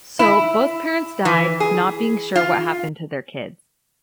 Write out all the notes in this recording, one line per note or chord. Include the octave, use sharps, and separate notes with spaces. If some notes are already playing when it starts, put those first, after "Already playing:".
E4
E3
G#4
F4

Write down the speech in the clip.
So, both parents died, not being sure what happened to their kids.